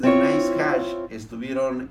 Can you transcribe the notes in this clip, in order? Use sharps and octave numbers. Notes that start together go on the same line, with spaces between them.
C4 E4 F4 C#5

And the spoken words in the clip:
de Nice Hash estuvieron